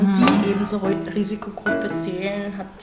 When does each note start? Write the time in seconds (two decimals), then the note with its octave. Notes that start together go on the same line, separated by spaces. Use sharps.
0.21 A#1 E2 F#5 D6
0.85 E3
1.66 A#3 C#4 E4 E5 F#6
1.90 E3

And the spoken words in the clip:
und die eben zur Risikogruppe zählen, hat